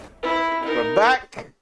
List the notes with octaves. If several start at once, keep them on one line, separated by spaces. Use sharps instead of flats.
E4
D#4 A#4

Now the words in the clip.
we're back.